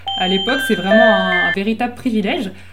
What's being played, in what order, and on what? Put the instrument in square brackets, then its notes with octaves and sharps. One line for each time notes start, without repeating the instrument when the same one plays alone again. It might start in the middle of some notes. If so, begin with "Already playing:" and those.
[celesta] G5 [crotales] G7
[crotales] G6
[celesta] E5 [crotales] A6
[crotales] C7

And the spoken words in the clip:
à l'époque c'est vraiment un, un véritable privilège